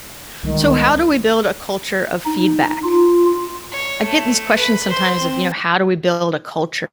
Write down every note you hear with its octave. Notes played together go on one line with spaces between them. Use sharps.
C#2 D#3 G3 G#3
D#4
F4
C#5
A3
B4 B5
C5 C6
C4